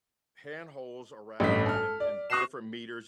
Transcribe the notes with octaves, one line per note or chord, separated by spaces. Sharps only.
A1 G2 A3 B6
A4 F6
D5
C#6 D#6 F#6 A#6 C7 E7